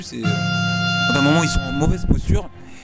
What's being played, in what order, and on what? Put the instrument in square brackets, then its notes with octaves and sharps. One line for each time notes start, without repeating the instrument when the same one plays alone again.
[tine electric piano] A2 D3 F3 [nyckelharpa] F5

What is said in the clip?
C'est euh, quand à un moment ils sont en mauvaise posture